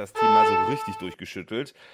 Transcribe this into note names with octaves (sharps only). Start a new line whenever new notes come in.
A4